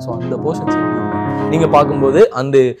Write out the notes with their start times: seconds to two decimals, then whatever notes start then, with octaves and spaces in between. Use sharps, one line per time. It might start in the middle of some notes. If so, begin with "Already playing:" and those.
Already playing: C3
0.09 F3
0.24 G#3
0.38 G#2
0.53 G#2
0.67 F3 D#4
0.81 G#3
0.97 G#2
1.11 G#2
1.25 C#3
1.40 G#3
1.55 F2
1.70 F2
1.84 C#3
1.99 G#3